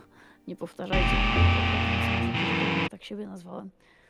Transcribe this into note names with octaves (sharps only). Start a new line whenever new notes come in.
F1 A#2 G4
F2
F#2 E3